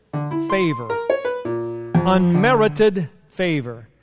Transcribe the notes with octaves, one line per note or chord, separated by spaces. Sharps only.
D3
E4
C6
A#4
C#5
B4
A#2
F2
D3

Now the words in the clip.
favor. Unmerited favor.